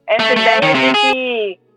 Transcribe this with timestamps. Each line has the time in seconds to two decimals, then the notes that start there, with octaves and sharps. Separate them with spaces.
0.19 A3
0.36 A3
0.62 D#3
0.75 C3
0.94 G#4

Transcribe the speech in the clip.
Essa ideia de que